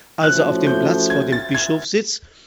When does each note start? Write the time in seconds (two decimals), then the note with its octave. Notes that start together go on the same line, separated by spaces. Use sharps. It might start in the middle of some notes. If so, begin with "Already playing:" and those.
0.22 A2 F3 A3 C#4 F#4 F#6
0.67 G6
1.10 G#6
1.32 A6
1.55 G#6